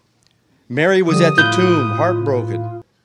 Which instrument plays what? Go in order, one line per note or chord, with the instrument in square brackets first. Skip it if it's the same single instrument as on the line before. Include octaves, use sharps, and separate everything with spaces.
[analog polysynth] D3 F3 G3 [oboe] D#6
[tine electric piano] A2 B5 F#6 [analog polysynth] F4 [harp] G6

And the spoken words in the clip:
Mary was at the tomb, heartbroken,